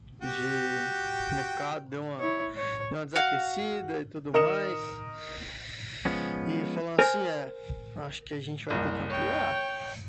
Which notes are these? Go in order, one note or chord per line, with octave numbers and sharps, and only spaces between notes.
F#4 G4 G5
E4 C#5
C#5
F#4 F5
D#3 A#4 D#5 D#6 C#7 E7
F3 G#3 B3 C#4
A#4 C5 G#5
F#1 C2
C#5 G5